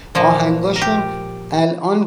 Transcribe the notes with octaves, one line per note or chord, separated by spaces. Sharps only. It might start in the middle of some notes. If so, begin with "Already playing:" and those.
A#2 F3 A#3
A#4
G4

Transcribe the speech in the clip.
آهنگاشون الان